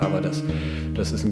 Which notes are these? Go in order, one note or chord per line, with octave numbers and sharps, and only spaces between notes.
D3 D#3
D#2
D#2